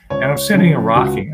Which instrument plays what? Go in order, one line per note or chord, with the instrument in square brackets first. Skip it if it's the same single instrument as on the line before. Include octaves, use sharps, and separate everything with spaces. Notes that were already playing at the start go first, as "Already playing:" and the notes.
[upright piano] C#2 C#5
C#3 F3
C#2 F#4